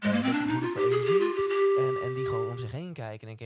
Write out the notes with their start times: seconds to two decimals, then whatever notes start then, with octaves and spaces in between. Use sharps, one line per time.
0.03 G#3
0.13 A#3
0.23 C4
0.33 D4
0.47 D#4
0.62 F4
0.76 G4
0.91 G#4
1.06 G4
1.20 F4
1.35 G4
1.49 G4